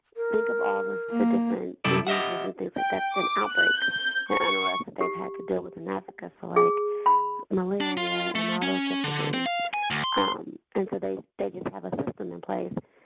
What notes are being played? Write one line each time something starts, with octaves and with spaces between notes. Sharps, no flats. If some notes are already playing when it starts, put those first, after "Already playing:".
A#4
A#3
F#2 C3 G3 E4 A4 D5
G4 D#5 E5 F#5
G5
D6
F#6
G6
C#6
G4
G#4
B5
D4
F4
A3
C#4
D3
C4
F5
G#5
D2
C6